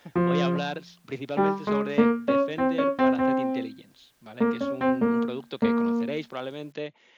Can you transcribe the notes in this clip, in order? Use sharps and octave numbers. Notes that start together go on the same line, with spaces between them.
F3
G3
G#3
A#3
C#4
C4
C#4
C4
C4
A#3
C#4
C4
A#3
A#3